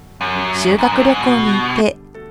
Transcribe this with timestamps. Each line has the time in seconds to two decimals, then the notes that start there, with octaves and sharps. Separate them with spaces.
0.21 F#2
0.78 G#2
0.92 F#2
1.07 G#2
1.21 B2